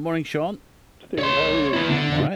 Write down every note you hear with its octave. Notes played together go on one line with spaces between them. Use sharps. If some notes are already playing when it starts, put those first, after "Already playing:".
C#5 C6
B3 E4
D3